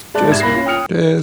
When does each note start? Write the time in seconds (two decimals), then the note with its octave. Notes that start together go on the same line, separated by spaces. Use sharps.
0.14 G#3 D5 A5 F#6
0.28 G#2 A3 G4 G#6 E7
0.40 C2 A#3 B5 F#6 A#6 C7
0.53 C#4 F4
0.66 G5 D#6 F6 C#7 F7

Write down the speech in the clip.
Cheers. Cheers.